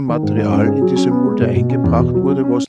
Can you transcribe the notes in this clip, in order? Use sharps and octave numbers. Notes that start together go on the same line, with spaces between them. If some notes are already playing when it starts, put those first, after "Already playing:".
D#3
G#2
G#2
C#4
G#4
F#3
C#4
B3
G#3
B2
B2
C#4
E2
B2
F#3
C#4
C#4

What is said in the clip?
Material in diese Mulde eingebracht wurde, was